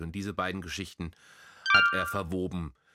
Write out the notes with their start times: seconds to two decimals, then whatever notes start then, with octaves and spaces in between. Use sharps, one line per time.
1.66 G6
1.70 D6
1.74 F6